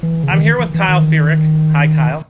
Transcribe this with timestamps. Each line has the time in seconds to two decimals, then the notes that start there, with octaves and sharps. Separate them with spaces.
0.03 E3
0.24 C#3
0.31 D#3
0.59 E3
0.74 E3
0.89 D#3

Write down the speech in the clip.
I'm here with Kyle Feerick. Hi, Kyle.